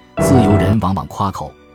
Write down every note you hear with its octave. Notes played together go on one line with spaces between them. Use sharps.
G1 F#2 E3 G3 E5
F#5
E5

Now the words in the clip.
自由人往往夸口。